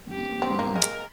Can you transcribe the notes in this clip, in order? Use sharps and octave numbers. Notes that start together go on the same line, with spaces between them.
G4
C4
A#3
G#3 A#4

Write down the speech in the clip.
Mm,